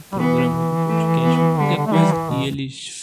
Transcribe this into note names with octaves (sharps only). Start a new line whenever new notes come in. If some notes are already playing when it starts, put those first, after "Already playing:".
G3
E3 B3
A3
B3
D3 G3
D3
A3
E3 G3
E3
B2